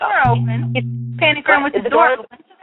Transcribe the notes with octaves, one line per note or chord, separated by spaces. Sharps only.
B2 A#3